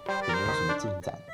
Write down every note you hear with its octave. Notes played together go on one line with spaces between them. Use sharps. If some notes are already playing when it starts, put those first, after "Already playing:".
G3 C5
D5
A#4 C5
D#3
D4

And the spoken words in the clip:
也没有什么进展